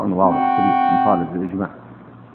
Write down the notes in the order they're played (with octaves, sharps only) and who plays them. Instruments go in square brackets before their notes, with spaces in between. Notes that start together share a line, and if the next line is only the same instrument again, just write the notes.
[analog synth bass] C4 [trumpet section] F#4 G5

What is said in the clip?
واضح كبير مخالف للإجماع